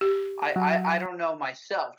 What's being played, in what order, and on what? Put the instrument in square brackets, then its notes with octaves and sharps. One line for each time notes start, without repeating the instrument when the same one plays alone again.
[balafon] G4
[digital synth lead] F#3